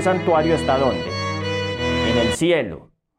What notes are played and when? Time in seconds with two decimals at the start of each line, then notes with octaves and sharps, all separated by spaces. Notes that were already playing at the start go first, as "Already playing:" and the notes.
Already playing: G#2 E3 G#4
0.36 E2 B2 B4
1.06 G2 D#3 C#5
1.41 B4
1.77 E2 B2 B4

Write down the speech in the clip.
santuario está ¿dónde? En el cielo.